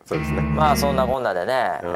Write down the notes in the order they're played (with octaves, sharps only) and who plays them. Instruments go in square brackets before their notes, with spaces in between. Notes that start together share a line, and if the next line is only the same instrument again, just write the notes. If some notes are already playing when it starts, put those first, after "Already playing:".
[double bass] D2 [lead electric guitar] D#3 E3
[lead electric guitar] F#3 A#3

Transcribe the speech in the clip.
そうですね。まあそんなこんなでね、うん。